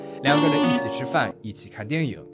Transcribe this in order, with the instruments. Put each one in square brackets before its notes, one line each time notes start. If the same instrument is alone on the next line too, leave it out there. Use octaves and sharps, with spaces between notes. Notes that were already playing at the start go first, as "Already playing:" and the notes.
Already playing: [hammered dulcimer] C#3 E3 G3
[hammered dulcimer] A#2 A#3 C#4 F#4 [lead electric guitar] D4
[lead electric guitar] B3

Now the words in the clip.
两个人一起吃饭，一起看电影。